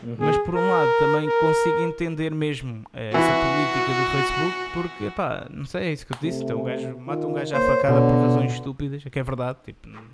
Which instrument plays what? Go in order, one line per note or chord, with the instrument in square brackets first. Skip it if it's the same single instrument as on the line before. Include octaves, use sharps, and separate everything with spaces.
[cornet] G#4
A#4
A#4
[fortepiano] E3 E4 [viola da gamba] F#4
[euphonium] C3 [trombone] A3
[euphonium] D#3 [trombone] F4
[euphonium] A#3 [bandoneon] C5 [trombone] C#5
[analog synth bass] B2 [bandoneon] D3 [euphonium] B3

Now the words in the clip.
Uhum. mas por um lado também consigo entender mesmo eh, essa política do Facebook, porque, pá, não sei, é isso que eu te disse. Então o gajo mata um gajo à facada por razões estúpidas, que é verdade, tipo,